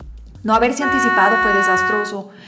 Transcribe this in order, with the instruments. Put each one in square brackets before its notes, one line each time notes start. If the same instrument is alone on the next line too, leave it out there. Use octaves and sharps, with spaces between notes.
[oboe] F#4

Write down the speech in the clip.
No haberse anticipado fue desastroso,